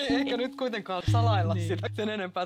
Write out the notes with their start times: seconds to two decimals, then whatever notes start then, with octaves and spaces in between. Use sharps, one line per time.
0.09 C#4
1.07 G#2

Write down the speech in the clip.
ehkä nyt kuitenkaan salailla niin. sitä sen enempää.